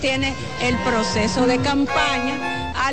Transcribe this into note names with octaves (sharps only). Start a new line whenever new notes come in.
C5
F#3 A#5
C4 B4
C#5 F5 G#5
F4 A5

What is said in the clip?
tiene el proceso de campaña a